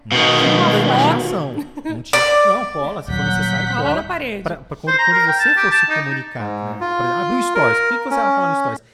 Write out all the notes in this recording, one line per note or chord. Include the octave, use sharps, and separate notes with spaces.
B2 D#3
D5
D#1 F#3 F#5 G6 B6
C5
A#5
A#4
G5
A5
G4
A5
D#4
G#2
F4
A#4
C#4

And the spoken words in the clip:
Não pode ficar Tira no mundo da imaginação. Não, tira- não, cola, se for necessário, Cola cola. na parede. Pra, pra quando, quando você for se comunicar, né? Por exemplo, abriu stories. O que, que você vai falar no stories?